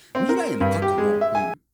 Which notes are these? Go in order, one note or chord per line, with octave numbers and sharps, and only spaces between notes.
C4
A#4
G2
G4
G#3
E5
G#5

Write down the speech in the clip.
未来も過去もうん。